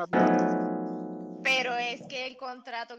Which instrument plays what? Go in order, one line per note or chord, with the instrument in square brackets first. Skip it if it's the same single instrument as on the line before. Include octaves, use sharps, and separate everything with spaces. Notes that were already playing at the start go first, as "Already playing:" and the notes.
[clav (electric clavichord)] F3 F#3 A3 B3 C#4 D#4